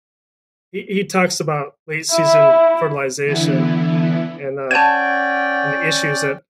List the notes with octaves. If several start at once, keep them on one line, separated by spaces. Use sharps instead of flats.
E4 E5
D3 E3 B3 E4
C#4 D5 F#5 G5 A5 G#6 D#7